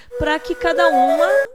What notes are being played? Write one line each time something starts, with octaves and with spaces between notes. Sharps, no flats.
B4
C#5
F#5
E5
D5
C#5